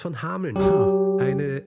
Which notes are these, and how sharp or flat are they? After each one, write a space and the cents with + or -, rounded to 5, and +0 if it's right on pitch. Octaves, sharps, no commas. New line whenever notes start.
F#3 +35 G4 +0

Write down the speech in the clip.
von Hameln. Ha. Eine